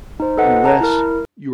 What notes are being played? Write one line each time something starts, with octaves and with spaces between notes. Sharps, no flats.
D#4 C5
A4 B4 D#5 F#5
A5 A#5 F#6 A#6
E4 A#4